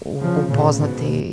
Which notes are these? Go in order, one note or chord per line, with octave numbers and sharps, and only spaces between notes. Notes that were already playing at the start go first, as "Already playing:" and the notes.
C#3 F3
A#2 C#3
G#2 B2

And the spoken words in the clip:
upoznati